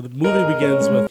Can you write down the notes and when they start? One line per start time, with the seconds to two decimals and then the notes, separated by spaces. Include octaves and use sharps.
0.24 A#4 D#5
0.43 G#4
0.62 C#4
0.81 G#3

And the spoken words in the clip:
the movie begins with